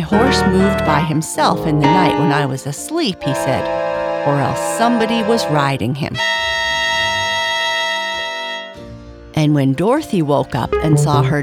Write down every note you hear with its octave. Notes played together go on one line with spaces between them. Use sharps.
D#1 G#2 F#4 A#4 G5
F#3 D5
D3 C4 D4 E5
D#4 A#4 C5
G#2 D#3
D4 G#4 A#5
E3 E4 C5 D5 G#5 A#5
E5 A#5
G#4
D3
C3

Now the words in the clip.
horse moved by himself in the night when I was asleep, he said, or else somebody was riding him. And when Dorothy woke up and saw her